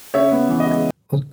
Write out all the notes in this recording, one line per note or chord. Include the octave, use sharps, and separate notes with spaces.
C#3 C#5 E5
B3
E3
D#5
G#3